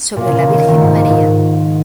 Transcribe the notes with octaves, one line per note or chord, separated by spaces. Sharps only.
A#2
C#3
A#2
D#3
C#3
D#3
G#2
A#2
G#2